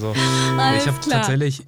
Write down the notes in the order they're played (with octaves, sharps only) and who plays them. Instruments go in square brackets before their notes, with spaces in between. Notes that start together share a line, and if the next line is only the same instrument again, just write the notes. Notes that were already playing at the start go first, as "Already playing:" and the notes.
[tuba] C3 [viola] E4 A#4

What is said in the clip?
so. Alles ich habe tatsächlich,